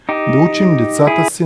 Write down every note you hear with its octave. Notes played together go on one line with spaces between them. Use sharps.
D#4 G4
E4 G#4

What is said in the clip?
Да учим децата си